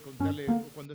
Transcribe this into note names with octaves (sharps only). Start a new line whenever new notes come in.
G2 C#4
D3 A#3